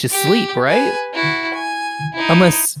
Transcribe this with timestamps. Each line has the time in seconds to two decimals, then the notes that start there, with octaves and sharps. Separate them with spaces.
0.12 G4
0.67 B4 G#5
1.14 E4 F#4
1.54 G#5
2.14 D#4 E4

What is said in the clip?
just sleep, right? Unless